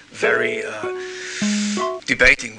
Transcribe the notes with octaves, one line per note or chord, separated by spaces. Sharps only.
G#4 A4 B4 E5
F#4
G#3
F#4 E5 C6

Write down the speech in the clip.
very uh, debating